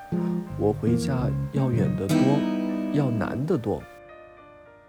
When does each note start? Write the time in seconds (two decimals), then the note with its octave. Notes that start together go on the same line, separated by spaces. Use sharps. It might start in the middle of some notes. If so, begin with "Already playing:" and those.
0.12 F3 G#3
0.50 G1
0.87 F2 E3 A#3
1.18 C#2 C#3
1.56 A3 C#4
1.72 G2 A#2 C#3 F#3
2.09 G3 B3 D#4 E4